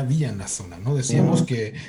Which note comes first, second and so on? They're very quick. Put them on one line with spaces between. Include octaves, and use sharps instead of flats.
A#2 D#3 F#3 E3 B3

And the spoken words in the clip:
había en la zona, ¿no? Decíamos que,